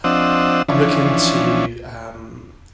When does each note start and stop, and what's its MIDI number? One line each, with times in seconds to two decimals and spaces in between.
0.04 0.62 53
0.04 0.62 60
0.04 0.62 62
0.04 0.62 75
0.04 0.62 78
0.04 0.62 88
0.68 1.66 52
0.68 1.66 53
0.68 1.66 61
0.68 1.66 62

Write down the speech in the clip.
I'm looking to, um,